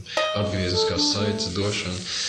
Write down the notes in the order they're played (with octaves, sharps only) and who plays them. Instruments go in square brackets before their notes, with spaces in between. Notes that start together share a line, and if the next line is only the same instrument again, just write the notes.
[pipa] D#5
[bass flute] A4
D4
A3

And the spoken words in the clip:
atgriezniskās saites došana